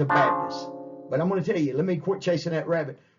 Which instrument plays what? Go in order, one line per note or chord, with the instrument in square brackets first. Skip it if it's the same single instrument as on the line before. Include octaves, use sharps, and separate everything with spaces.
[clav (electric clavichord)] C#3 F3 D4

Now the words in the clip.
of Baptists. But I'm going to tell you, let me quit chasing that rabbit.